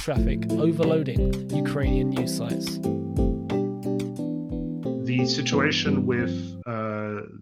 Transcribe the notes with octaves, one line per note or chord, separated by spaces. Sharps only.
A2 F3 A3 E4
A2 F3 A3 E4
C3 G3 C4
C3 G3 C4
C3 G3 D4 G4
C3 G3 D4 G4
E3 G3 C4 E4
E3 G3 C4 E4
G2 E3 A3 C4 G4
G2 E3 A3 C4 G4
B2 G3 D4 G4
B2 G3 D4 G4
E3 B3 D4
E3 B3 D4
B2 A3 C4 G4
B2 A3 C4 G4
G2 E3 G3 B3 D4
G2 E3 G3 B3 D4
G2 F3 C4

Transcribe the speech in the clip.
traffic overloading Ukrainian news sites. The situation with uh,